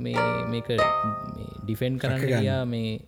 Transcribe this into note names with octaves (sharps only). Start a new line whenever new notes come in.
G4 A#4 D5
C3 D#5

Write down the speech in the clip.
මේක ඩිෆෙන්් කරන්න ගියා මේ